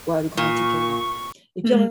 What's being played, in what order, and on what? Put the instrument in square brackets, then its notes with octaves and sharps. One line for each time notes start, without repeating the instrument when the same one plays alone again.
[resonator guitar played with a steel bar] A#2 [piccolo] C#6